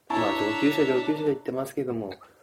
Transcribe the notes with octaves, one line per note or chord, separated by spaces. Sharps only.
D4 E4 C#5 E5 A5 A#5 C#6